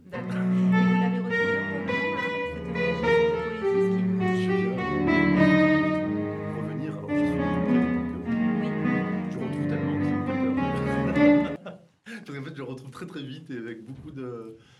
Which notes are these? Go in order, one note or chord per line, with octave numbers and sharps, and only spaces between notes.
B2 F#3 A3 C5
A4
G2 E3 A3 A#4
B4
B4
D#2 C#3 F3
B4
A#4
A4
A2 F#3 A3 G4
F#4
G4
D#2 D3 F#3 A3 F#4
E4
D#4
G#2 D#3 G#3
E2 C#3 F3 G#3 D4
C#4
B3
F#2 D#3 G#3 A#3
B3
A#3
G2 D3 F3 A3
A#3
B3
C4
D#2 C#3 F3 G#3 C#4
C#4
D4